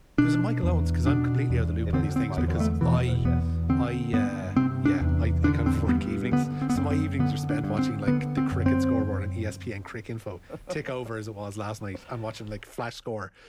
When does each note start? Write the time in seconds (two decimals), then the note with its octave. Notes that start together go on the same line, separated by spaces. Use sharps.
0.18 B2 D4
0.63 E2
1.06 B2 D4
1.50 E2
1.93 D3 C4
2.16 C4
2.38 E2 B3
2.60 A3
2.81 B2 E3
3.25 E2 B3
3.69 D3 C4
4.13 G2 B3
4.57 C3 C4
4.86 D4
5.01 E2
5.44 D3 D4
5.66 C4
5.88 G2 B3
6.32 D3 B3
6.62 C4
6.70 B3
6.76 F#2 C4
6.91 C4
7.19 D3 B3
7.50 D4
7.64 G2
7.79 C4
8.07 D3 B3
8.37 C4
8.52 F#2
8.66 C4